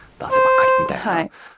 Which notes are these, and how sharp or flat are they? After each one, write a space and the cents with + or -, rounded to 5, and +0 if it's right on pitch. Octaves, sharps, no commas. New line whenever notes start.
C5 -5